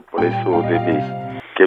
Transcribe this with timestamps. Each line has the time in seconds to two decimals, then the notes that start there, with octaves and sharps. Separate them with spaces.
0.18 A#2 G3 G5
0.53 A#2 G3 F5
0.63 D#5
0.74 F5
0.88 C3 G3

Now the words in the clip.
por eso debe que